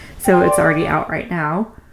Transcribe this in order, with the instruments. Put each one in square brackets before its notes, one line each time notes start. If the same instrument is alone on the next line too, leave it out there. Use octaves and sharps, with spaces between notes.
[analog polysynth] G5
C6
D5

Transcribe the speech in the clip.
So it's already out right now.